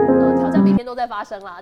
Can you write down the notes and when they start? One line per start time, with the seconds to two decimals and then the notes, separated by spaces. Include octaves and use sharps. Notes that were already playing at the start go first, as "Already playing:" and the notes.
Already playing: F2 C#3 G#4 A#4
0.08 C4
0.56 C#3 G3